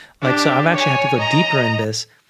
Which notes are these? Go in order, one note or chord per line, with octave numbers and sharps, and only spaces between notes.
D4 G4
C#5 G#5
D#5 A#5